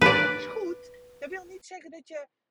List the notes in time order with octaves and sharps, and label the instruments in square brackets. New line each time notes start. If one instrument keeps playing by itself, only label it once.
[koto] B4 D5